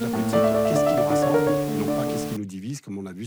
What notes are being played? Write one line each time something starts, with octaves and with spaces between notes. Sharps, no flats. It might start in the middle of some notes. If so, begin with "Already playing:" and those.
Already playing: A#3
A2
A3 D5
E5
A3 D5
E5
D3 D5
D3 E5
D5
D3 D5
C#5
D3 A#4
D3 C#5
A3
D3 D5
A3